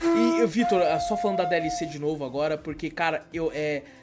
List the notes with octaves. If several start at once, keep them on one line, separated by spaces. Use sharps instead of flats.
E4
F5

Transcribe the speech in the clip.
E, Vitor, ah, só falando da DLC de novo agora, porque, cara, eu é,